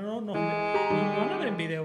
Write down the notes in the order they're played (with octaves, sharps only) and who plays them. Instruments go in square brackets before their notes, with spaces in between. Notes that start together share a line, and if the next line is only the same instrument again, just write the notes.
[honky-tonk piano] E3 [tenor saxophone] G#3
[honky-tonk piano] G4 A#5
D#3 G3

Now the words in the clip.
no nos no, no, van a ver en video,